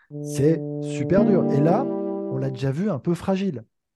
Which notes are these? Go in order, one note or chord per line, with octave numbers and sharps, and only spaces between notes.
D3
G3 A#3 E4